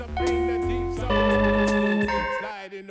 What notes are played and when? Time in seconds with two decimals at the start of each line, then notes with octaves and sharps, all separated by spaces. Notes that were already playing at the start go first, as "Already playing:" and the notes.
0.17 F4 F#5
1.10 G#3 C#5 A5 B5 D6
2.08 C5 A#5 A6 C#7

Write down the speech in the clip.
of pain and deep sorrow, but still keep sliding